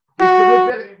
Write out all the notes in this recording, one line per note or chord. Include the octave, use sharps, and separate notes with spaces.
F#4